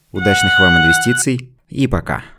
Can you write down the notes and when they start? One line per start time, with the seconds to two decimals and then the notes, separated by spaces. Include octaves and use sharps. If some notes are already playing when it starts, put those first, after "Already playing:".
0.19 F#5